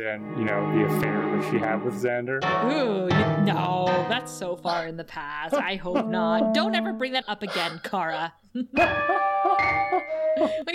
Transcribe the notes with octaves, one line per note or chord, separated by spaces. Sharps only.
D#3 G#3 D4 D#4 F#4 G#4
E3 F#3 A3 D4 F#4 A#4
A#2 D#3 E3 G4 A4 A5
B3 D#4 C5 G5
A3
D5 G#6 D#7
G5
C7 C#7
D#5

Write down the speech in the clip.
in, you know, the affair that she had with Xander? Ooh, you, no, that's so far in the past. I hope not. Don't ever bring that up again, Kara. what are